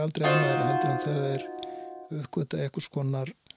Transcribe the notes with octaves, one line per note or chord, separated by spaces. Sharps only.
D#4 F4 F#4 C5